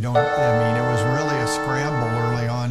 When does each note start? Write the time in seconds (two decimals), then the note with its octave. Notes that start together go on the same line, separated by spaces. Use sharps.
0.15 D#3 A4 D5 F#5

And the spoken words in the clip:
don't. I mean, it was really a scramble early on